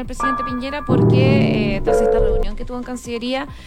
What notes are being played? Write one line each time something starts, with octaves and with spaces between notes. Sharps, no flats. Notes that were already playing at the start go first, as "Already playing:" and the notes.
D6 G#6
A#1 F#2 D#3 G3
D2
A4 B4 C#5 F5